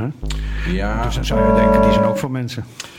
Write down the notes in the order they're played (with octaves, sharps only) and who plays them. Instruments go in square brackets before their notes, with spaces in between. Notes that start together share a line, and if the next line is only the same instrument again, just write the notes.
[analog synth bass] G#1
[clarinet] G3 [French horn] A3 [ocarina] C#5